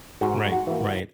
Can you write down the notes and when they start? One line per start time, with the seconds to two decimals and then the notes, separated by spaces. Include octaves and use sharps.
0.21 G#2 F#4
0.52 F#4
0.67 E3 A#3
0.83 F#4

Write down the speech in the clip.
Right, right.